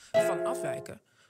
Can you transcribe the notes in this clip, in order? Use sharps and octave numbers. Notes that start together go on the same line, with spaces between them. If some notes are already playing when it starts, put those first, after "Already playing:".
F3 G#4 E5